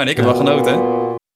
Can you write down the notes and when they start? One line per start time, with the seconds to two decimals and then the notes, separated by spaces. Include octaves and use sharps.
0.17 A#2 B3 F#4